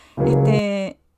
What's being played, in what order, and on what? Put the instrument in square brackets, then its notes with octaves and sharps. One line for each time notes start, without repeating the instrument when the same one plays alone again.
[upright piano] C#2 C#3 F#3 A#3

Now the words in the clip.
este,